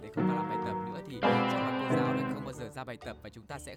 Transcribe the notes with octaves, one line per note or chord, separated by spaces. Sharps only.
D#3 F#3 A#3
B2 G#3 C4 G#4 D5 F5 B5
C3 D#3 B3